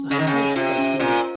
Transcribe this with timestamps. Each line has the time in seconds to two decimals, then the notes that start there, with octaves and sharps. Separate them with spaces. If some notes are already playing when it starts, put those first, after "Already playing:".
Already playing: C#4
0.10 C#3 C#4
0.19 D#3
0.27 C#3
0.34 C#4
0.56 C3 F4
0.78 C#4
1.00 A#2 F4